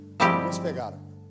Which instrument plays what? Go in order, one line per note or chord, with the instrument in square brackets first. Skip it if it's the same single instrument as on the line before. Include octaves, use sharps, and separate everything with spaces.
[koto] F3 G3 G#3 C4 E4 G4